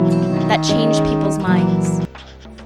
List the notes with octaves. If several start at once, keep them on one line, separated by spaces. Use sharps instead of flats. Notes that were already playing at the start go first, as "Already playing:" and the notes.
Already playing: B2 E3 F#3 A#3 E4
D#3
G#3 C#4 G#4 D#5
A#2 E3 F#3 A#3